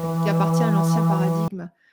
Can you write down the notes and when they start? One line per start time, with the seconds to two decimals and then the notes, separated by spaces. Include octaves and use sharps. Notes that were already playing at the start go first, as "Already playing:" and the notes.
Already playing: E3
1.16 E3